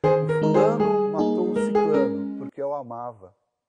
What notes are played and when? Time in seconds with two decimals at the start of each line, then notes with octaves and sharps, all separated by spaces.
0.04 D#3 G#4 C5
0.29 A#4
0.42 G#3 D#4 A#4
0.54 G#4 C5
0.80 G3 G#4
1.18 A#3 D#4 G#4
1.56 G#3 A#4
1.75 G#4
1.94 C#4 A#4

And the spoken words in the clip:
o fulano matou o ciclano porque o amava.